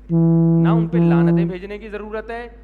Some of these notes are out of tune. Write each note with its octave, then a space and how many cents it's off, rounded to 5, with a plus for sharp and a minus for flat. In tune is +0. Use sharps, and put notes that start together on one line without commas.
E3 +10
E3 +45